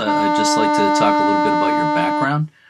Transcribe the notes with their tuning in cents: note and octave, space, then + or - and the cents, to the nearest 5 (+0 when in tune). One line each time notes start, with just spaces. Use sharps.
D4 +30